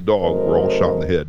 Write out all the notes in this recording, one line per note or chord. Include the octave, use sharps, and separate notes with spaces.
C#3 F#3 A3 A#4 C5 D#5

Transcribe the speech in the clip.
dog were all shot in the head